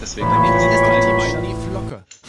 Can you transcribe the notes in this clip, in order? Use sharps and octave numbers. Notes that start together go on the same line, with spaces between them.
A1 A#2 C#5 B5